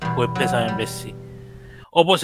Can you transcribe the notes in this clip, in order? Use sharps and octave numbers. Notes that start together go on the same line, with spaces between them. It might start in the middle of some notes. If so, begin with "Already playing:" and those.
E2 B2 G3
F#3
G3